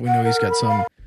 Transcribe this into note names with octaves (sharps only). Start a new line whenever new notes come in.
F#5
A#4
B5
F5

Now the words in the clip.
we know he's got some